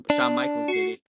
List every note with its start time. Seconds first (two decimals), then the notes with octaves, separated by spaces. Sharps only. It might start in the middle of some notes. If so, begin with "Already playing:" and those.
0.10 D4
0.68 F#4 C7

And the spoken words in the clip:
Shawn Michaels did it,